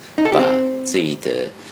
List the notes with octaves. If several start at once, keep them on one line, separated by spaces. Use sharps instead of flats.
D#4
A4
G4
C4